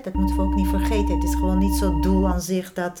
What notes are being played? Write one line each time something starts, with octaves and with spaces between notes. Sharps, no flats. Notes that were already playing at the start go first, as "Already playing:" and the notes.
B1 D4 A#5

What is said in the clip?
dat moeten we ook niet vergeten. Het is gewoon niet zo doel aan zich dat